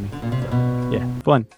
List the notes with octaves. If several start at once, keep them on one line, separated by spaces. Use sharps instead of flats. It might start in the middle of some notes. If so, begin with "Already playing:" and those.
D3
A#2
C3
G2
B2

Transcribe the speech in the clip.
me. So yeah, fun,